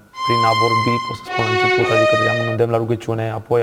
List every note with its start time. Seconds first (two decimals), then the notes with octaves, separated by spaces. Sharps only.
0.18 C6
1.27 F#4
1.85 D#5